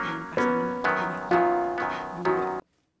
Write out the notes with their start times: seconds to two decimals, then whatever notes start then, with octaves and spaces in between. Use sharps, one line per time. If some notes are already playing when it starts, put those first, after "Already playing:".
Already playing: F#3 A#3 C#4
0.37 F#3 A#3 B3 C#4
0.84 F#2 D#3 F#3 B3
1.31 F#2 D#3 F#3 B3 F4
1.78 F#2 D#3 F#3 B3
2.25 F#2 D#3 F#3 B3 F#4